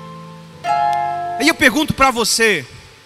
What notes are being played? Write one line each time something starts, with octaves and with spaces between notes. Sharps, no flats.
F4 E5 F5 G#5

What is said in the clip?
Aí eu pergunto para você: